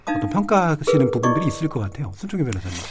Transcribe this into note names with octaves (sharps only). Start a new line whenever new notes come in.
D4 D#4 F5 A5 D#6
G#4 A#4 B4
E4 D5 D#5 C#6 D6